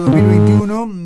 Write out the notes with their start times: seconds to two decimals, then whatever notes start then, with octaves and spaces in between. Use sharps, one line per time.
0.07 C3
0.13 D#3
0.19 G#2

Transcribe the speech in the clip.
2021